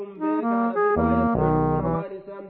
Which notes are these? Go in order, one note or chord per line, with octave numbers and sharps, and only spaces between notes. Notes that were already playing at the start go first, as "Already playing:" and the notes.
D#4
A#3
G#4
E2 A#3
B1 D#3
E3